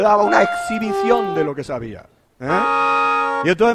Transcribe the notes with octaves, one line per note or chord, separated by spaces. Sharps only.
F5
G4
C#4 A#4 C#5 D#6